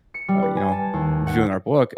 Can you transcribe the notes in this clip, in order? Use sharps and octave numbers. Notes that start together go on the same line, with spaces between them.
C#7
G3
B4
G#5
A5
D#2
F#5